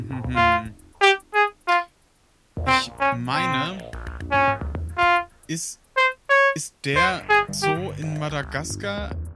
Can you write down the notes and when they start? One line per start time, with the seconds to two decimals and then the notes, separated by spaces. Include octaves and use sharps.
0.36 F4
1.01 G4
1.34 G#4
1.68 F4
2.67 C4
3.00 C#4
3.33 C4
4.32 C#4
4.98 F4
5.97 C5
6.30 C#5
6.96 C5
7.29 G#4
7.62 G4